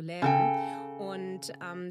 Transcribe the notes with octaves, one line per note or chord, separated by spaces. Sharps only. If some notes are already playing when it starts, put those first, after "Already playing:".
C#3 A4 G5